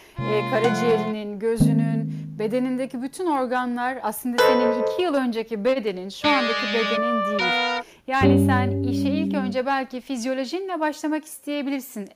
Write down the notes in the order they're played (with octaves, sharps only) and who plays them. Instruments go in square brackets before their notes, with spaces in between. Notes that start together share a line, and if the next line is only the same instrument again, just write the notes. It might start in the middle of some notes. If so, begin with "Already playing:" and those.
[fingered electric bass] C3 G#3 [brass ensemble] A#3 C#4 [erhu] F4
[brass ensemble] F3 A3 [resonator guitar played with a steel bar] F#5
[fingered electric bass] D#3 G#3 A#3 C4
[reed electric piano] A4 C5 D#5 [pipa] B4
[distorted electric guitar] G#3 [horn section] D5
[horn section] B3 B4 F5 [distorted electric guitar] A#4
[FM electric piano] G2 G3 C#4